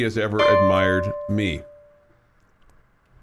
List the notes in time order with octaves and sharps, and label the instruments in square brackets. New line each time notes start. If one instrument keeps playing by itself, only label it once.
[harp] D5 C6